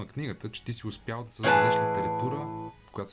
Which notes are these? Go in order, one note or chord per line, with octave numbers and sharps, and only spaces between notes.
A2 E3 G#4 B4 A5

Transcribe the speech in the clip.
на книгата, че ти си успял да създадеш литература, която